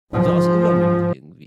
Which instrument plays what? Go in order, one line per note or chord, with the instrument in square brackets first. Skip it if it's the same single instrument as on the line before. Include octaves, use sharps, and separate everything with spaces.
[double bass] G#2 F3